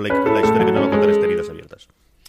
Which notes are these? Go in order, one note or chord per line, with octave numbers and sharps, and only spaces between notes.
C#4 B4
E4 A4
A2 A4
F#3
C#4
G#3